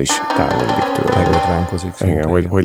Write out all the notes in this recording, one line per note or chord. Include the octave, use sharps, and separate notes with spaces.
D4 E4
C#4 D#4
D4
C#4
C4 D4
B3 C#4
B3
C4
C#4
C4 D4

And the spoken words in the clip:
is távolodik tőle. Megbotránkozik. Igen, hogy, hogy